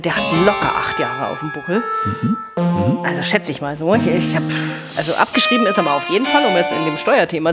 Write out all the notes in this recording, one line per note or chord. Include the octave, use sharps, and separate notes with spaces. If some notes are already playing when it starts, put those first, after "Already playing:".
C#3 G#3
G4 A4 F#5 C6 D6
G#5
A4 A#4
F3
D#3 A#3 C4
D#5
F4
D4 F#5
F4